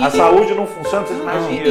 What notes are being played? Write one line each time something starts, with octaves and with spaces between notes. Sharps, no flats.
A4
C5